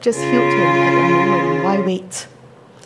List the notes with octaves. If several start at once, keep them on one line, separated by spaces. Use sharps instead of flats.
C#3 F4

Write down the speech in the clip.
just healed him at that moment. Why wait?